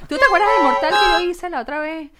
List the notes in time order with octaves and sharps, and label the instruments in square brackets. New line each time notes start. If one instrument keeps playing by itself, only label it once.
[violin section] C5 C6
[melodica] A4 B5 [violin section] C#5 G5
[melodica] G#4 C5 [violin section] E6 F6 G#6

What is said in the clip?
¿Tú te acuerdas del mortal que yo hice la otra vez?